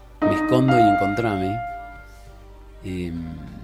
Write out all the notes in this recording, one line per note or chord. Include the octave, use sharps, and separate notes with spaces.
D#4
F5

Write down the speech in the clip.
me escondo y encontrame, em,